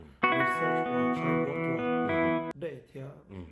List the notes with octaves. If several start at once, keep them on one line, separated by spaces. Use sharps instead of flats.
B3 F#4
E4
F#4
E3
B3
E3
E3
B3
E3 E4